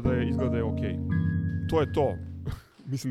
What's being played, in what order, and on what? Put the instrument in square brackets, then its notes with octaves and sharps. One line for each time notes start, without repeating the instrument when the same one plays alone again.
[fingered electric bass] F2 C#3 A#3
[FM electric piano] D#5
G2 E3 G#6